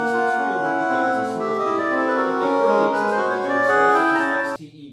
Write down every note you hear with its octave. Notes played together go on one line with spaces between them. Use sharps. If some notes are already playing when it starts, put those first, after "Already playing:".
Already playing: A#3 F#5
F4
C#4
E4
C4
A3
G4 E5
D#5
E4
D5
C4
A4
B4
F#4 A#4
C#4
G#3
G#3 B4
C5
F#4
C#5
C#4
D5
G#4 F#5
E4 G5
A#5
C#4 A5
A5